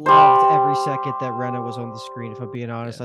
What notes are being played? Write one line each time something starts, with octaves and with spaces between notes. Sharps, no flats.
G3 C5